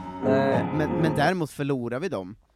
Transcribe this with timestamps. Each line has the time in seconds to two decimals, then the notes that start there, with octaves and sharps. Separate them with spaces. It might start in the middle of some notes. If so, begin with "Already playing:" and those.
Already playing: F#2
0.23 C#3 G#3 B3
0.54 F2
0.87 F3 A#3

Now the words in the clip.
Nej. Eh, men, men däremot förlorar vi dem,